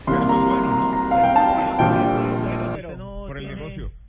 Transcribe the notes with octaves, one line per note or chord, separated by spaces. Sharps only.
C2 C3 G3 A#3 C6
A#5
C6
A#5
A#5
F5
G5
A5
A#1 A#2 G3 G5